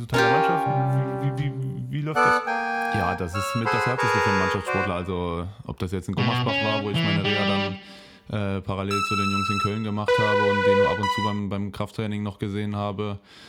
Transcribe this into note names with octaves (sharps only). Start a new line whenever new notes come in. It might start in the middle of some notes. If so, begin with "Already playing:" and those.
C#4 F4 G4 A#4
C3 G3
B3 A4 D5 F#5 F#6
A#3 G5 G#5
C#5 E6 F6
G#4 A4 C5 F#5 B5 C6
G#4 A#4 B4 A5 A#5 C#6
F#4 C5 D5
B2
C#4
E3
G3
E6
B4
B5